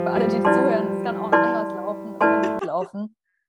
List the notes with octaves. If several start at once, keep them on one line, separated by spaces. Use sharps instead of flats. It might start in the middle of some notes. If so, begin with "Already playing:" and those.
Already playing: F3 G3
G3
G3 E4 B4 D5 A5 C6
E4 B4 D5 A5 C6
A3 E4 B4 D5 A5 C6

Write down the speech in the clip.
Für alle, die zuhören, das kann auch anders laufen, es kann gut laufen.